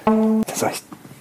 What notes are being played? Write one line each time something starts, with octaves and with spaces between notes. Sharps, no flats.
A3